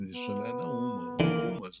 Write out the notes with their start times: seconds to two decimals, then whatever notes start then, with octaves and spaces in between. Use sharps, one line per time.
0.11 B3
1.20 D3 E3 A#3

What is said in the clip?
nisso, né? Não uma, algumas,